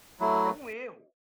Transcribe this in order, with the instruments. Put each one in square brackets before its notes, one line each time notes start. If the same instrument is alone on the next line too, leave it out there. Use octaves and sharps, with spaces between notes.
[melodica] F#3 A3 E4